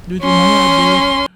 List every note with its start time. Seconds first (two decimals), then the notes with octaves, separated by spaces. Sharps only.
0.22 C#4 C6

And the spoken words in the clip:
duit rumahnya habis